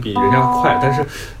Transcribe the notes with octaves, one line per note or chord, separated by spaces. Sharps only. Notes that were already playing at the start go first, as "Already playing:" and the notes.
B3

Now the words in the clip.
比人家快，但是